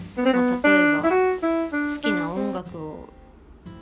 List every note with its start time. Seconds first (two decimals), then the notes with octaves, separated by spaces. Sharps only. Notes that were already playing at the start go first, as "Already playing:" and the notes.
0.17 B3
0.25 C4
0.33 B3
0.64 D4
1.04 E4
1.10 F#4
1.43 E4
1.73 D4
2.04 D4
2.36 C4